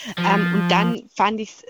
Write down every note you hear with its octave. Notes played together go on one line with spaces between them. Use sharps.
F3